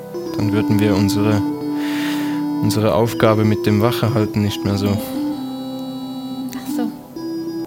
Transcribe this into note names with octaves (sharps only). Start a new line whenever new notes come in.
F4
E4
D4
D4
E4
F4
E4
E4
C4
A3
C4
D4
C4
C4
D4
E4
E4